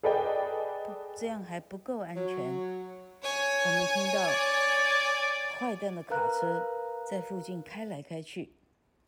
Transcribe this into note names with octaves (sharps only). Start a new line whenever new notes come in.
G#4 A4 B4 D5 D#5 G5
F#3 C#5
C#5 G#5
D5
A#4 B4 F5 A#5 F#6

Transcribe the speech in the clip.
不这样还不够安全。我们听到坏蛋的卡车在附近开来开去